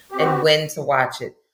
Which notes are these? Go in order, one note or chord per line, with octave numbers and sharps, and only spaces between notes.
B3 C4 F#4 G4